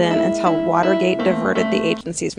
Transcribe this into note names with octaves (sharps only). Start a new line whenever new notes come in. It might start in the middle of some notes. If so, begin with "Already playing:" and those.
Already playing: G#3 A#3
E4
E4
E4
A3 A#3 C4
A3